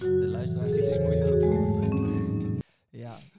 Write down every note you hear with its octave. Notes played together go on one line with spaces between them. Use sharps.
F#2 C#3 F#3 F#4
A2 E3
A2 F#3 G#4
A4
C#5
E2 C#3 E3 C5
A4
F#2 E3 G#4
F#4
G#3
G#2 F#3 A3
G#2 D#3 F#3 C4
C#4
D#4
A2 F#3
C3